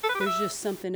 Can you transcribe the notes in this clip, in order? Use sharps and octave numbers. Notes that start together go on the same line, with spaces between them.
A4
B4
G4
B4
E5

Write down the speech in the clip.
there's just something